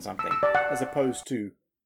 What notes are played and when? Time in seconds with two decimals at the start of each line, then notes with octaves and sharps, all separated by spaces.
0.19 E6
0.31 E6
0.43 D5
0.55 F#5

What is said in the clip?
something, as opposed to